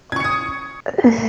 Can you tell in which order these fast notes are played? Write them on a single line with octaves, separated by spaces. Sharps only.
G#6 C#6 C#7 D#6